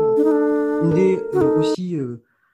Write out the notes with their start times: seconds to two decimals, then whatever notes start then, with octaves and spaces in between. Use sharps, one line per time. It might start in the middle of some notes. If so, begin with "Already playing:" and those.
Already playing: A4
0.17 D4
0.24 D#4
0.31 D4
0.91 A#4
1.33 F#4
1.41 D#4 A4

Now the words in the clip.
longtemps. Une des euh, aussi euh,